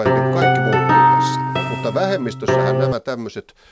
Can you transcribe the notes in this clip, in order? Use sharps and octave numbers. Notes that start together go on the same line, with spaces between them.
C3
F#5
A4
D#4
E5
C3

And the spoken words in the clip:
ajan, niin kuin kaikki muuttuu tässä. Mutta vähemmistössähän nämä tämmöiset